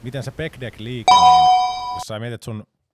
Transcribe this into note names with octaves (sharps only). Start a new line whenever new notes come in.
F#5 B5